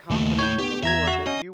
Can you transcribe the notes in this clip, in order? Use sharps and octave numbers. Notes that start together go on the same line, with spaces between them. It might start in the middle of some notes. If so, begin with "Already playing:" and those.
D#2 C#3 A3
A3 E4 C#5 G6
B3 G4
E2 E5 A#5 G#6
F#4
C#4 D#5